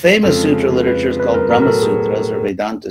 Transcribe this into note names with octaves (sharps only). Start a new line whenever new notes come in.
F2 C#3 F3 G#3 A4
B4
B4
A#4
A2 F#3 B3 A#4
A#4
A4
G#4